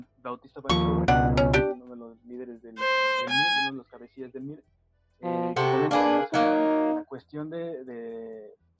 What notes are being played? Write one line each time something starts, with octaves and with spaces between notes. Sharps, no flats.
D#2 F3 C#6
C#2 B2 D4 F#5
C#4
D4 G4
C5
G#5
F3
C3 F#4 G4 A4
A#3 D4 G#4 B4
F#3 A#3 D#4